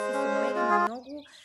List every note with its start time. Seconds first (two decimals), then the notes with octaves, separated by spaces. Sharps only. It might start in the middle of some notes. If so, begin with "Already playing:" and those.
Already playing: G#3 C5
0.13 C#4
0.35 G#3
0.55 F4
0.70 G#4